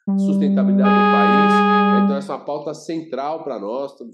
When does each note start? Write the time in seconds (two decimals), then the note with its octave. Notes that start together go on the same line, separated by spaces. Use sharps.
0.07 G3
0.85 G#4